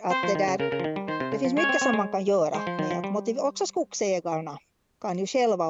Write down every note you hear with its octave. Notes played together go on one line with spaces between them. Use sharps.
C4 C5
F3
D#3
C#3
C#3 A#4
C#3
F3
D#3
G3
D#3 C5
C3
C#3
F3
G#3 C#5
C#4
C4
C4
G#3
G#3 C5
F3
D#3
F3
G3